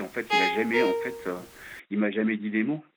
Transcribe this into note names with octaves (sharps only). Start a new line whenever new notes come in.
G#4
A#4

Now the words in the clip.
En fait, il a jamais, en fait, il m'a jamais dit des mots.